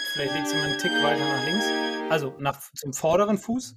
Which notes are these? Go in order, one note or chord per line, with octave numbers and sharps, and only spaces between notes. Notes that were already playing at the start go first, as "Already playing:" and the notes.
Already playing: G#6
D4 G4
G#6
A#3 D#4 G#4 G6
G#6
A#3 D#4 G4